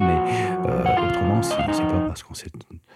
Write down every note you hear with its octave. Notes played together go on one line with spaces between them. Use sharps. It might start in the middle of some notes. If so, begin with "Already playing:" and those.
Already playing: A#2 F#4 F#5
F3
F#2
F3
F#5
F2 F4 F5
C#3
G#2 D#5
F5
D#4 D#5
F3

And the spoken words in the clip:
Mais euh, autrement, si c'est pas parce qu'on s'est